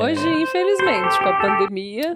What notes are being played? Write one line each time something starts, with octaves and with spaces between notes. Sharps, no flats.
C5
C5
A4
G4
G4
A4
G4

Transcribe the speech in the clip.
hoje, infelizmente, com a pandemia.